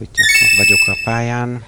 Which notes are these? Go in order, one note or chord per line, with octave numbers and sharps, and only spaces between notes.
A#6
A6
C#7
E7